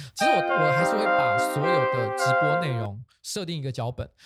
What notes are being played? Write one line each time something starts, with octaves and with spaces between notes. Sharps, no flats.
C4 F4 D#5 G5
C5 F5
G3 C4 D#4 G4
C5 F5
C4 D#4 G4
G4 C5
C4 G4
C5 F5
A#3 F4